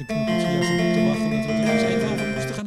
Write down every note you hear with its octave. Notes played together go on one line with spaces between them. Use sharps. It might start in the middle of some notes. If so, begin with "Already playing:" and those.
Already playing: A5
A3
F3
F3
F3 A#5
A3
A3
A3
A3
A2
A#3 G5
C3
C3
C3 G5
C3